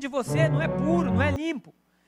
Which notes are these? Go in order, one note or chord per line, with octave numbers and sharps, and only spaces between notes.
C#2 B2 D3
F#3
F#2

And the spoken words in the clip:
de você não é puro, não é limpo.